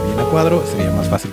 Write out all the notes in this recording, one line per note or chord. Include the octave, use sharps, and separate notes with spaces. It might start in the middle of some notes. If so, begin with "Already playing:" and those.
Already playing: F#2 E3 G#3 B3 A4 B4 C#5
G#4
F#2 E3 A3 C#4 D#5